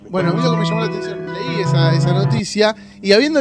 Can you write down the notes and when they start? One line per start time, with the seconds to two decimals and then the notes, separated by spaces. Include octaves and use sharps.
0.21 E3
0.37 D6
0.57 B6
0.69 D#7
0.82 F#4
1.04 G#6
1.27 B4
1.47 E3
1.65 C#3
1.81 C#4
2.02 F3
2.23 B2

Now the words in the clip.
Bueno, a mí lo que me llamó la atención, leí esa, esa noticia y habiendo